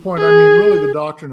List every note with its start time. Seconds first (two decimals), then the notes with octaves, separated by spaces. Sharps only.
0.17 G#4